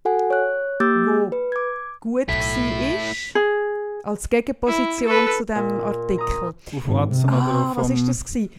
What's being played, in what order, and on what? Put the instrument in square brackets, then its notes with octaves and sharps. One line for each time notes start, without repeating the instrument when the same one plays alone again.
[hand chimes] F#4 A4 F#5 G#5
C#5 F#6
A#3 G4 D6 E6 G6 A6
B4
D6 G#6
[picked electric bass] B1 [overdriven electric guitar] A3 E4 [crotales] B6
[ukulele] G#4
[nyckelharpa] E4
A4 B4
[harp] A#2
A#5 D#6
[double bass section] G#1
C3